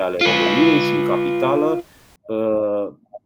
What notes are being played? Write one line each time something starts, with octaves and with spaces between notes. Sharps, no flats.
F4 B4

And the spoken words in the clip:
ale României și în capitală. Uh,